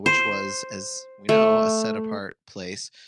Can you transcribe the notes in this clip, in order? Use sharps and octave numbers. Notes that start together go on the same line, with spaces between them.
C5
A3